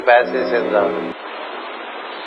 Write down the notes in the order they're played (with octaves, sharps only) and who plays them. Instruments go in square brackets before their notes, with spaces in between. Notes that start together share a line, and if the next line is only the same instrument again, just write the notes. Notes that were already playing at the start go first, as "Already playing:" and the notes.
[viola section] F#3 C4 E4 [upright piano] A4 C#5
[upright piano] C5 D#5
A4 C#5
G#4 C5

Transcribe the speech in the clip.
ప్యాస్ చేసేద్దామని.